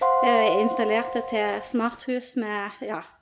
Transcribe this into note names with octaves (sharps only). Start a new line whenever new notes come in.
C5 F5 F#5 C6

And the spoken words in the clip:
Jeg installerte til smarthus med ja,